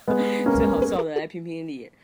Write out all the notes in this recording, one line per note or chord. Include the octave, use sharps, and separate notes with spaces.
G#3 B3
A#3 C#4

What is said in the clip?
最好笑的来评评理，